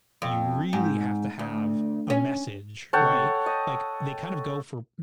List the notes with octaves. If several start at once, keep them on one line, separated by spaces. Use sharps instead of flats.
F2
G#2
D2
C#4
A4 C#5 F#5 G5
D#5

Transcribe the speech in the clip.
you really have to have a message, Mhm. right? Like they kind of go for